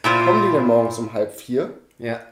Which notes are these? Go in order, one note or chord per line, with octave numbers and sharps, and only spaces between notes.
A#2 E4 F4 C5